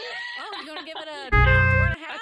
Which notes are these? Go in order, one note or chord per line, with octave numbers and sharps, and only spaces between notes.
B1 F#2 G#4
C5